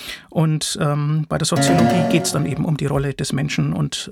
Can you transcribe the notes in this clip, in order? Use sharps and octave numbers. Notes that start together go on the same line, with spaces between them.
C#3
F2
A#2
F#2